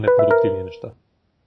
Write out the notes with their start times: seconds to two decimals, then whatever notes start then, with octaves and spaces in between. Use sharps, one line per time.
0.08 B4
0.19 E5
0.31 A#4